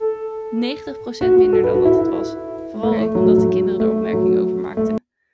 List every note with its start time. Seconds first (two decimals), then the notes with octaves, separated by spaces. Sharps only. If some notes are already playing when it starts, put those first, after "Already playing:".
Already playing: A4
1.21 F#4
1.37 F#4
1.53 A4
1.64 B4
1.74 F#4
1.85 E4
2.83 A3
3.15 F#3
3.26 A3
3.38 F#3
3.80 A3
4.13 F#3
4.77 A3